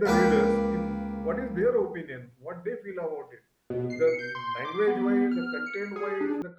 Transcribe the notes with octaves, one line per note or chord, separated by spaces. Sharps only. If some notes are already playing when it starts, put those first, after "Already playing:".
C#2 A#3 A#4 B4 G5 D6
B2
C7
C#7
G6
C6
D6
B3
F6
C#7
G#4
D4